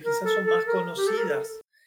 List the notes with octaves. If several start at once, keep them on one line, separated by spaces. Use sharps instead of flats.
A#4
A4
A4
A#4
G4
A4
A#4
A4